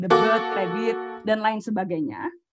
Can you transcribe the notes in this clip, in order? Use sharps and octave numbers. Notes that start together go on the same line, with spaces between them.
A#3 F#4 A4 D6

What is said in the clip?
debit, kredit dan lain sebagainya